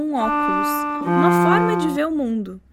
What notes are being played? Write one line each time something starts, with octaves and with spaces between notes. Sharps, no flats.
D4
F3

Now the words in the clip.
um óculos, uma forma de ver o mundo.